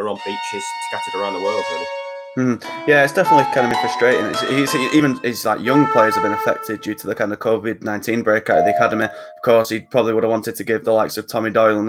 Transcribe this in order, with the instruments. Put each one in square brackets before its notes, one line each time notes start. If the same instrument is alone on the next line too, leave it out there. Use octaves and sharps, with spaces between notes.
[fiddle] F#5 A#5
[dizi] C#5
[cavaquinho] E4
A4
G#5
F#4
B5
D#5
E5
D#5
C5
[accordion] A4
[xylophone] D#5 F5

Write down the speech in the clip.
are on beaches scattered around the world, really. Mm, yeah, it's definitely kind of been frustrating. It's, it's, even it's like young players have been affected due to the kind of COVID nineteen breakout of the academy. Of course, he probably would have wanted to give the likes of Tommy Doyle and